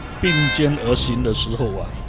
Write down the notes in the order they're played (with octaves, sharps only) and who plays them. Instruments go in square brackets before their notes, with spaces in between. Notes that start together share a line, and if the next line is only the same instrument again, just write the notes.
[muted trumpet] C5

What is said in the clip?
并肩而行的时候啊，